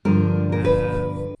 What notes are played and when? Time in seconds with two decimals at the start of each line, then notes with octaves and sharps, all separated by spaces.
0.05 G2 D3 F3 A#4
0.52 A#4
0.65 B4